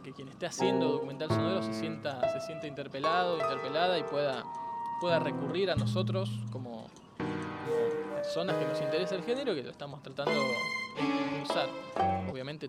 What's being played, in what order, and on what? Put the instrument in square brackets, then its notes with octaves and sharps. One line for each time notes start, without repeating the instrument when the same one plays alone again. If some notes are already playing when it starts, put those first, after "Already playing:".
[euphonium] C3 [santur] A#4 G#5 A#5
[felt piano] A2
E5
[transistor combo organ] G4 A4 [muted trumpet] A#4 [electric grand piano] C#6
[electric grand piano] E5 D#6
[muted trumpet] A#5
[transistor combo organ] B2 E3 C4
[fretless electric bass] A#2 G#3
[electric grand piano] G2 B2 D#3
[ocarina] A#4
D5
[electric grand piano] D#3 G#4 B4 [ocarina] D#5
[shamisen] A3 B4 [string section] C6 C7
[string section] D3 C#4 D4
[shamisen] E4 [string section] C5
[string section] F#2 F#3 [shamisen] E3 G5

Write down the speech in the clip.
que quien esté haciendo documental sonoro se sienta, se sienta interpelado, interpelada y pueda, pueda recurrir a nosotros como, como personas que nos interesa el género que lo estamos tratando de, impulsar. Obviamente